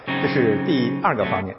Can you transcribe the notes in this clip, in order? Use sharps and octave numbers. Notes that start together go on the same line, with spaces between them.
C#3 F#3 C4 D#4
C3 F#3 A3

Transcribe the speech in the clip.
这是第二个方面。